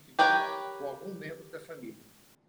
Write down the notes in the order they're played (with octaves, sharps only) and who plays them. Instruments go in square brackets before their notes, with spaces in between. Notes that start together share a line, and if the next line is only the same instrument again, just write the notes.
[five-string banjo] G4 A#4 B4 C#5 G5